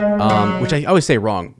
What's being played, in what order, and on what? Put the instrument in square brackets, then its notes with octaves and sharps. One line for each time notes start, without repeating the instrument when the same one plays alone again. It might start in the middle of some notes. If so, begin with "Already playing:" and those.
Already playing: [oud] G#3
F#3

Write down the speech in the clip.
Um, which I always say wrong.